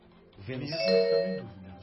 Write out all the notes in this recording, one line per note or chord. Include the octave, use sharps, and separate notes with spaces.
E5
C#5
A#4